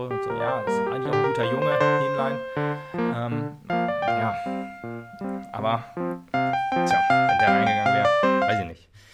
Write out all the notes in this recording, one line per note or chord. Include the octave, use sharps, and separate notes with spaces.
G4
A#2 A#4
D5
C5
G3 A#3 A#4
G4
D3
G4
A#4
A#3 C5
C5
D5
D3 C5
A#3
D3
F3 A#3
D3
F3 A#3 F5
D5
G5
A#2 F5
G3 C4
A#2
G3 C4
C3
F3 C4
C3 F5
G5
F3 C4 G5
G5
C3 F5
G5
G5
G3 C4 F5
G5
C3 F5
D5
G3 C4 C5
F5